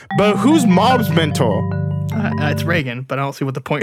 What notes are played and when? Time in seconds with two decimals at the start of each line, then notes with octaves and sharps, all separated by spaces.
0.11 G3
0.30 B2
0.51 F3
0.71 G2
0.90 D3
1.11 G2
1.31 F3
1.51 G2
1.71 D3
1.91 G2
2.12 A3
2.31 G2
2.52 D3